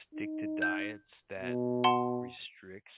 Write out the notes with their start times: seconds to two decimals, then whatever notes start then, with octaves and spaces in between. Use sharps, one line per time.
0.15 D#4
0.62 G6
1.40 B2
1.84 F#5 A5 C6